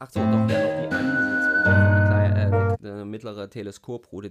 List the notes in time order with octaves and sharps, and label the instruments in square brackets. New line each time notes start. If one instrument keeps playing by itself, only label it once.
[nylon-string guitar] A2 [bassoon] C4
[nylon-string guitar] D#3 [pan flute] C#5
[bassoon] D#2
[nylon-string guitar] C4 [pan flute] F#6
[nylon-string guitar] G2 A#2 [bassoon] D#4
[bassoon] A#3